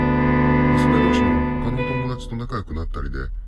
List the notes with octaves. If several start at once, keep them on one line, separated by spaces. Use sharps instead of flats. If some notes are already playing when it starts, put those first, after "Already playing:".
Already playing: D2 D3 B3 D4
A4
B4